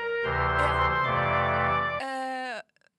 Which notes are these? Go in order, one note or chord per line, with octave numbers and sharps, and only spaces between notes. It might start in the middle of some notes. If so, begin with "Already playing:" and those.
Already playing: A#4 A#5
D2 C3 E3 C5 C6
F2 C3 E3 A3 D5 D6